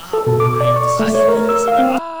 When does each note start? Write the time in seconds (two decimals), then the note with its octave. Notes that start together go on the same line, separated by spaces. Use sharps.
0.13 A4
0.27 B2
0.40 D6
0.61 D5
0.76 C#6
0.99 A3
1.15 C#5
1.29 A#4
1.49 E6
1.68 F5
1.79 C4